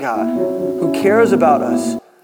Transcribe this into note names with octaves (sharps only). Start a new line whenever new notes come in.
A#3 E4
B3
F#3 C4
C4
F#3 D4
C#4
C4
C#4 E4
A2
B3
F#3 D4
B3 E4
A#3